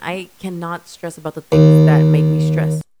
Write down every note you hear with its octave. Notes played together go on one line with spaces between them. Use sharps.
D#2